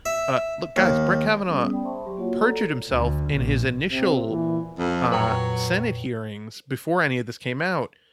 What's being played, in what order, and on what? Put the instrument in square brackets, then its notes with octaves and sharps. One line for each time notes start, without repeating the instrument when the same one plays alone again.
[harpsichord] E5
D#2
[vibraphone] G3 B3 C#4 G#4 D#6
D5 G5 B5
C5 E5 A5 C6 C#6
F#3 G4
A#3 F4 F#4 C#5 F#5
A4 D5 A#5
[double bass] D2
A#1
[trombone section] C3
A#2 E3
[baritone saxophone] F2
[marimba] F2 A#2 A#5 [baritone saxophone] F#3 [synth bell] B4 G5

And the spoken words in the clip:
uh, look, guys, Brett Kavanaugh perjured himself in his initial uh, Senate hearings before any of this came out